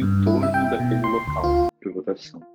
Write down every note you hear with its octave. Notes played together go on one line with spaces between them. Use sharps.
G2
E4
E5
G5
B2
C6
D2
F4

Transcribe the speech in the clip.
entorno daquele local de votação.